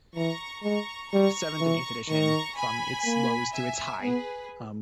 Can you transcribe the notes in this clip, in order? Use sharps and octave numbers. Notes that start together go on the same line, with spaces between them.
E3 A#5 C#6
G#3 A#5 C#6
G3 A#5 C#6
E3
D#3 A#5 C#6
G#5 B5
A#3
E5 G#5
B3 G#4 B4